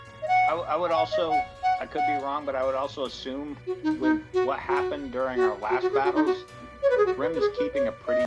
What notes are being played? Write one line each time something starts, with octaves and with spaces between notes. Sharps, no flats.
D#5
F#5
G#5
F#5
D#5
F#5
F#5
F#5
F#4
D#4
D#4
F#4
F#4
F#4
F#4
F#4
G#4
F#4
D#4
F#4
C#5
B4
G#4
F#4
B4
B4
G#4
B4
C#5
D#5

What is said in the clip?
I, I would also, I could be wrong, but I would also assume with what happened during our last battles, Grim is keeping a pretty